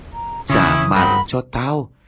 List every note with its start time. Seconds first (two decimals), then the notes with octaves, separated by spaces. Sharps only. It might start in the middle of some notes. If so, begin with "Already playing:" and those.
0.14 A#5
0.50 C#3 E3 C#4 E4 D#6
0.94 G2 C#3 F#3 C4 A#4 F#5 B5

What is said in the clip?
Trả mạng cho tao